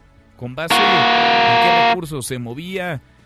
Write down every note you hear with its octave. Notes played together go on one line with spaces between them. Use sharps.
A#3 F#4